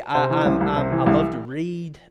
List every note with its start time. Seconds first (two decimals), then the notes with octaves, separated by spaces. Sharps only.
0.15 C3 C5
0.30 E3
0.46 C2
0.61 C2
0.76 C3
0.92 E3
1.06 C2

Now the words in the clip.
I, I'm, I'm, i love to read.